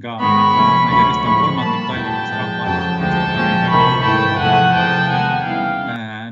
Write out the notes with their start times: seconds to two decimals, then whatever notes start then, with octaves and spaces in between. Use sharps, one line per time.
0.19 G#2 D#3 G#3 B3 B5 C#6
0.54 C3 F3 A3 C#4
0.89 D2 D3 F#3 A3 C#4 B5 C#6
1.24 A2 F3 G#3 B5 C#6
1.59 A#2 G3 A#3 A5 B5
1.94 E2 B2 F#3 G5 A5
2.29 A2 F3 G#3
2.64 F2 C#3 F#3 G5 A5
2.99 D2 D3 F3 G#3 G5 A5
3.34 A#2 F3 G#3 C#4
3.69 D2 C3 D#3 B5 C#6
4.04 G#2 E3 A3 G5 A5
4.39 E2 C3 F3 A3 F#5 G#5
4.74 E2 C3 F3 G5 A5
5.09 C3 D#3 G#3 B3 F#5 G#5
5.44 C#3 E3 G3 B3 F5 G5